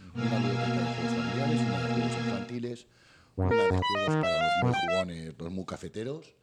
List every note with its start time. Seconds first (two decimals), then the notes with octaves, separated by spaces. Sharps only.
0.13 B2 A#3 A#4 F5 G#5 E6
3.37 F#2
3.51 A#4
3.70 F#2
3.82 B5
3.95 D#5
4.08 D#3
4.23 E5
4.41 F5
4.62 B2
4.73 G5
4.88 E5